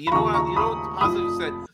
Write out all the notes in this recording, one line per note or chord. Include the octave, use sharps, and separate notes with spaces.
B5
D#2 C#3 F3 A#5 C#6
A#5 C#6
B5 D#6
F1 F2 F3 B5 D#6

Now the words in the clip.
You know what? You know what the positive said?